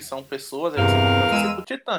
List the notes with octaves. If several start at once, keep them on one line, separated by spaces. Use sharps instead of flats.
E2 G2 C3 A#4 F5
G#3 E6 D#7